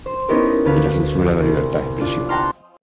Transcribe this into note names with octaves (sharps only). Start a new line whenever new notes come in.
C5
B3 C#4 D#4 E4 G4 A#4
D2 B4 F5
C2
D4 F4
F#5 G5 A5 A#5 C6 F6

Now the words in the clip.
y la censura de la libertad de expresión.